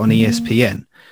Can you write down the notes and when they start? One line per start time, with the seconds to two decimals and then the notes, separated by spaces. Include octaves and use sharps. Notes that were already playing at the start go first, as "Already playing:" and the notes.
0.08 D3
0.14 F3
0.19 A#3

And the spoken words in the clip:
on ESPN.